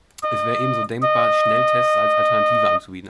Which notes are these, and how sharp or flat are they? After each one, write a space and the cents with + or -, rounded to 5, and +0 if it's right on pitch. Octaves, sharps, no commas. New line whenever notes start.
D#5 -30
D#5 -20